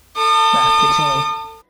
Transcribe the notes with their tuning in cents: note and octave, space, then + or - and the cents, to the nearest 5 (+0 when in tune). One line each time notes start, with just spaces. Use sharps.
A4 +30 D#6 -35